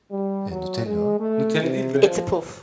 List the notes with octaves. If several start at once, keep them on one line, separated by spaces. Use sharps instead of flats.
G3
F#3
G#3
A3
C3
F3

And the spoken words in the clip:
E, Nutella o. Nutella değil be. Eti puf.